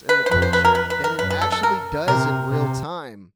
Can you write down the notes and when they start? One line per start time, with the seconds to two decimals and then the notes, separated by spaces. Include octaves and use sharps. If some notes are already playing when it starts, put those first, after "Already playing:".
0.09 B4
0.26 C5
0.31 F2 B4
0.42 C5
0.53 B4
0.65 A#4
0.75 B4
0.90 B4
1.04 A#4
1.19 F#2 B4
1.30 B4
1.41 A4
1.52 A4
1.63 A#4
2.08 C3 A#4
2.51 C3